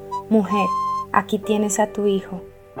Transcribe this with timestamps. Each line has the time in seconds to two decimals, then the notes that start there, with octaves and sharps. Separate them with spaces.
0.12 B5
0.50 C6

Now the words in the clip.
Mujer, aquí tienes a tu hijo.